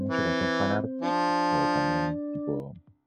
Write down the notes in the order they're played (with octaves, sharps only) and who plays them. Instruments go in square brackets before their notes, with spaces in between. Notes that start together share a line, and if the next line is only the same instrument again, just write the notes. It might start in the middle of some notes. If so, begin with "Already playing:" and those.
Already playing: [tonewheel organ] C4
[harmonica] E3
[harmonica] F3 [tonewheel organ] D4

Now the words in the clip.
mucho cuando son fanarts o también tipo